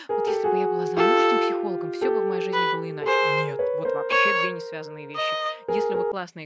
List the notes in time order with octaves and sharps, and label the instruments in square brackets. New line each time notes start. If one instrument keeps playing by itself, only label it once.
[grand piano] G#4 A#4
G4 A4
F#4 G#4
[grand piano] F4 G4 [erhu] A4
[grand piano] G4 A4
[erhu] B4
[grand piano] A4
[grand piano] G#4 A#4 [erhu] C5
[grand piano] B4 C#5
A#4 C5
[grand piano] A#4 C5 [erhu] C#5
[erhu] D#5
[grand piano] G#4 A#4
G#4 A#4